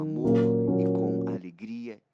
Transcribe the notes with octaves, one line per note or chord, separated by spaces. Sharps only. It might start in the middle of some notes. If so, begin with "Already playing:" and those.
Already playing: D#3
A#2 F#3 A#3 C#4
A#2 F#3 A#3 C#4